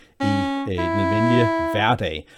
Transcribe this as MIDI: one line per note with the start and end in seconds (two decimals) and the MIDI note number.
0.20 0.64 61
0.78 1.92 64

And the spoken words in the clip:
i øh, den almindelige hverdag.